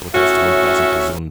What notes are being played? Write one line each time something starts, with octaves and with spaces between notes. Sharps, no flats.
A2 C#4 F#4 E5